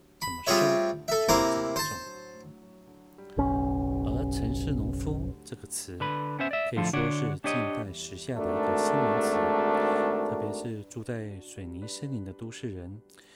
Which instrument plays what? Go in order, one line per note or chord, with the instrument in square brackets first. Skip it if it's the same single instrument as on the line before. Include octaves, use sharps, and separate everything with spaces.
[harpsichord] B5
G3 C4 F4 G#4 C#5 E5
A4 E5
C3 A#3 E4 C5 A#5
C5 A5
[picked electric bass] F#1 B1 C#4
[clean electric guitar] D3 B4 B5
B3 C#4 C5 E5
D5 E5
A2 D3 F3 F4 A4
D3 D4 F#4 C#5 D5
D4 G4 C#5 D#5
[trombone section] G#1 G#2 A3 D4 F#4 A#4